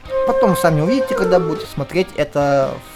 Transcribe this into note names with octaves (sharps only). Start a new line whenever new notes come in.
C5
C5
C5
C5
A#4
A4
F#4
A4